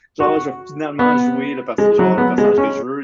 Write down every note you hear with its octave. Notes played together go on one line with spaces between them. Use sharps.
F#4
B3
G#3
F#3
B3
G#3
C#4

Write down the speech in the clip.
Genre, je vais finalement jouer le, pers- genre, le personnage que je veux.